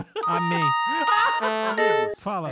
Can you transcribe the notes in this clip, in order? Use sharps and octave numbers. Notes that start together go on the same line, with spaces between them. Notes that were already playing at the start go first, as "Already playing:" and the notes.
A#5 D#6
D#6
D#6
A3
G#4 A4 D#5 A#6